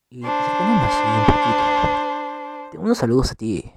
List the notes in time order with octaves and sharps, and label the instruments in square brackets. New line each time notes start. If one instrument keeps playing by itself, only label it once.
[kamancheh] D4 C5